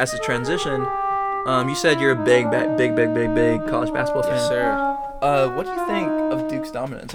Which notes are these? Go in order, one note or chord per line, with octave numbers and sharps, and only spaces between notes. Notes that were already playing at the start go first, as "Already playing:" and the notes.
D#5
A4
A#4
G#4
G4
G#4
G4
F4
E4
D#4
C#4
D4
D#4
D#4
D#4
D4
C#4
F#4
F#4
F4
E4
D#4